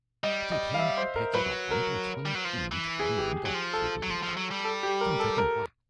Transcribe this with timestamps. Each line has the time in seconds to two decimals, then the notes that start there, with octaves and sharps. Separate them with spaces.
0.23 G3 D#5
0.52 D#5
0.74 F5
0.79 E5
0.97 C5
1.16 A#4
1.34 F#3 B4
1.71 A#4
2.26 G3
2.35 F#3
2.45 F3
2.72 E3
2.99 G#4
3.18 G4
3.46 F#3
3.54 F3
3.73 A4
4.03 F#3
4.10 F3
4.23 F3
4.37 F#3
4.51 G3
4.64 A4
4.83 G4
5.01 A#4
5.19 A4
5.38 A#4